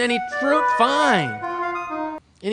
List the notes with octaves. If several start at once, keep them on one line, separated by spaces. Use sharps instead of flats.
F#5
D5
B4
D#5
B4
F#5
F#5
F4
F5
D#6
D#4